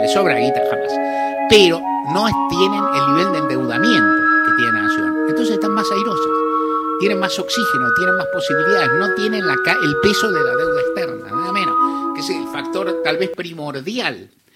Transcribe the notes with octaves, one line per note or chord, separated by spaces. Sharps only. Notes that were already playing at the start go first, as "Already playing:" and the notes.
Already playing: C#4 G#4 D#5 F#5
C#5
C#4 E5 G#5
C#4
C#4 F#5 A#5
G#5 B5
C#4 A#5 C#6
B5 D#6
C#5 C#6 E6
D#4
D#4 E6 G#6
D#4
D#4
A#4
A#4 C#6 E6
D#4
A#4
C#5
A#4 D#6 F#6
C#5
A#4 E6 G#6
F#4
F#4 D#6 F#6
A#4
B4
E4
E4 B5 D#6
C#4
E4
B4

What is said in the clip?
Les sobra guita jamás. Pero no tienen el nivel de endeudamiento que tiene la nación. Entonces están más airosas tienen más oxígeno, tienen más posibilidades, no tienen el peso de la deuda externa, nada menos, que es el factor tal vez primordial